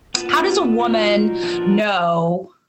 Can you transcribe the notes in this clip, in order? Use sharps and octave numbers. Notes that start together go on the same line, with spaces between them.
A#2 B3 D4 F4 B4
F#3 A#3 D#4 A#4
F3 B3 D4 F4 A#4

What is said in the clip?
how does a woman know